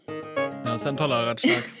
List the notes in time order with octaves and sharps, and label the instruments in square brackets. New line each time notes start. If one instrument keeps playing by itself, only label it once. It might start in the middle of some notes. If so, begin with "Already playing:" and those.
[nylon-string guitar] D#3
D#3
[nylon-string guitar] C#3 [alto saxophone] C#5
[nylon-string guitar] G#3
[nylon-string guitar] D#4 [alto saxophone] D#5
[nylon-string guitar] G#3
F#3
F#3